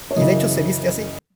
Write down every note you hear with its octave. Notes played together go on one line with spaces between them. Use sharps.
C#5
F#1 F#2 C#3 E3 D#5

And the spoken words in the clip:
Y de hecho se viste así.